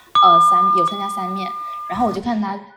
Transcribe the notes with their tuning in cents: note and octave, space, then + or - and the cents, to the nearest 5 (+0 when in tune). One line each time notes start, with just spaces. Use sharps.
D6 +40
D6 +40